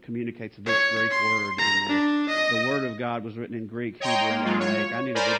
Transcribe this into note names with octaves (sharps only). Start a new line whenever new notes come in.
C#5
C6
A#5
D4
D#5
C#5 D#5 G5 A#5 C6
A#3
F#3 G#3 F4
C#5
A#4 C5 D5 G#5 A#5 B5